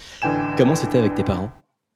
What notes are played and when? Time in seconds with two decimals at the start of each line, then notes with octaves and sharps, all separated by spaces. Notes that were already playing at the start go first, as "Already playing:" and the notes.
0.22 A1 D3 E3 G5 G#5 E7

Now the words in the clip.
Comment c'était avec tes parents?